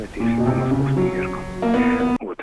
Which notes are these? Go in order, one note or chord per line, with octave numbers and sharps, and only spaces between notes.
A#2
B2
C3
C#3
F#3
A#3
B3
B3